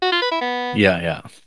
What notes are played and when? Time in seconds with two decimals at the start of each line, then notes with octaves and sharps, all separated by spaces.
0.02 F#4
0.12 F4
0.22 B4
0.31 E4
0.41 B3